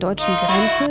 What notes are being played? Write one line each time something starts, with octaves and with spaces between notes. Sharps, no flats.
D#4 F4
E4 F#4